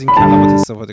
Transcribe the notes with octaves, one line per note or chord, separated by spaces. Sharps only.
B5
G2 D3 G3 A5